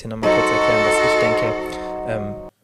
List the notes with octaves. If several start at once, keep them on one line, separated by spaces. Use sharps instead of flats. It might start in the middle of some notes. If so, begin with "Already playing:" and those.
F#3 D#4 F#4 A4 C5